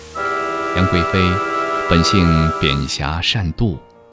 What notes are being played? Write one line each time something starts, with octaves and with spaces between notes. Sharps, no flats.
E2 G3 E4 E5 D6 F6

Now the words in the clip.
杨贵妃本性扁狭善妒。